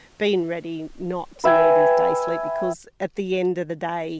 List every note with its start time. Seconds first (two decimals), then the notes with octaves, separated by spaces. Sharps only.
1.44 B4 E5 G5 G#5